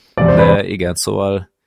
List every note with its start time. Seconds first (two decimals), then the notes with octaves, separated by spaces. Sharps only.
0.17 E2 C3 G#3 D5
0.28 C5
0.39 B4